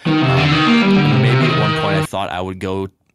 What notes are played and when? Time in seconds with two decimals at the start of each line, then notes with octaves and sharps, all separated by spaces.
0.07 D#3
0.22 C3
0.37 D3
0.52 D#3
0.66 A#3
0.82 G3
0.96 D3
1.11 C3
1.26 C3
1.41 D#3